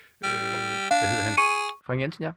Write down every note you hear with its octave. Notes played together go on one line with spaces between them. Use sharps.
G3
D4 F5
G#4 C#6 C#7 D#7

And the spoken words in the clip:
øh, hvad hedder han? Frank Jensen, ja.